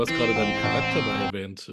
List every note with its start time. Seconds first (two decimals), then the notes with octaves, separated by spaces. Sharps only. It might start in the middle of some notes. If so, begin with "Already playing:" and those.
0.08 E3 C4
0.36 G#2
0.63 A1
0.91 C3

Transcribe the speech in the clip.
hast gerade deinen Charakter da erwähnt.